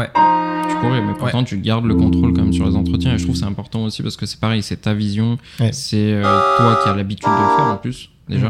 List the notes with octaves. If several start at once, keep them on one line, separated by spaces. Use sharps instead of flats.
F3 D#4 C5 A#5 C6
E2 F3 C4 E4 A4
C#4 G4 E5 F5 D#6
A#3 D4 E4 G4 A#4